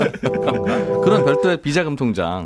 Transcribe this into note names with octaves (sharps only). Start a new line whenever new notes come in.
A2 E3 G3 G4 B4
G4 B4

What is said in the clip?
그런 별도의 비자금 통장.